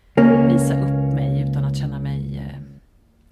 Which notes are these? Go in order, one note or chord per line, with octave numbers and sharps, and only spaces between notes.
C#2 A#3 C#4